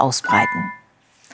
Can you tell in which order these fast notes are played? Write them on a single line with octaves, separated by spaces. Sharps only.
F#6 B5 C7 A6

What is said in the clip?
ausbreiten.